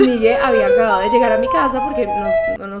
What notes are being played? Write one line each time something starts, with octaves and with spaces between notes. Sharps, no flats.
C#5
C5
B4
A#5
C5
C6
G#5
D#5
G#5
E5
E5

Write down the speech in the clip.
Miguel había acabado de llegar a mi casa porque no, no,